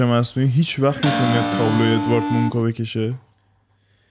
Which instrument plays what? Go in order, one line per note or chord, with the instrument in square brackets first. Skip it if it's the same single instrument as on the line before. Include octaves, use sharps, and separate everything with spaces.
[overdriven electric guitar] D4 F5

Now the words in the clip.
مصنوعی هیچ وقت می‌تونه تابلو ادوارد مونکو بکشه.